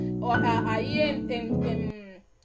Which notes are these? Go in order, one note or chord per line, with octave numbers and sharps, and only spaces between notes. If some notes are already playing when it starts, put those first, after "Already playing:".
Already playing: B1 B2 F#3
A1 G#2 F#3 A3 D4 F#6
B1 B2 A3 D4
F2 C#3 G#3 B3